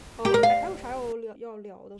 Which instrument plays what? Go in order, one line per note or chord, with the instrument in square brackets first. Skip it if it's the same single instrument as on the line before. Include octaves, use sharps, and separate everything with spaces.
[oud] G4
A#4
F5